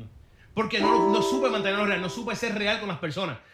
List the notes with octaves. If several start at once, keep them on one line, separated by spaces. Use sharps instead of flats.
E4 G4 D5 A#5 B5